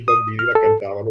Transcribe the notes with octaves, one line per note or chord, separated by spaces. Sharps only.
D#6
F6
A4